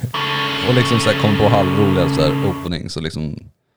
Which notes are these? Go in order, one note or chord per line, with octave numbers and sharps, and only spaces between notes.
C#3 A3